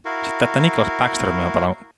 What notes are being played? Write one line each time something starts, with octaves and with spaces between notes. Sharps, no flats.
E4 F#4 A#4 F5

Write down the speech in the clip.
sitten, että Niklas Backström on pelannut